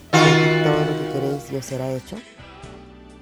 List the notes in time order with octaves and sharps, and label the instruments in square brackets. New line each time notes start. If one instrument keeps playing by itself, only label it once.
[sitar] D#3 F4 F#4